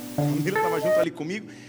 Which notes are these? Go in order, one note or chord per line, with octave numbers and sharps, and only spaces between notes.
D3
A4
D#5